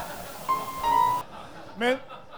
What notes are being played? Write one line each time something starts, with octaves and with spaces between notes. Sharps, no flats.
C6
A#5
B5